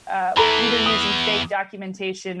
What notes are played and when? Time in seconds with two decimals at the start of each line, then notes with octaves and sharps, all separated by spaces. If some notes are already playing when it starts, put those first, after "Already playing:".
0.37 E2 E3 A4 A#5 B5
0.86 D#6